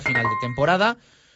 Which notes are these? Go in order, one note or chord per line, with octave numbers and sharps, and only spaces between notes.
C7
A#6
C6